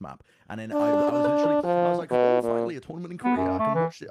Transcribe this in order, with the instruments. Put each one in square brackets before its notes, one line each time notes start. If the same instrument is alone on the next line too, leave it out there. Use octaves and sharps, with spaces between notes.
[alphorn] D4
D4
F3
B2
A#2
[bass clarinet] B3
F#2
A3
E3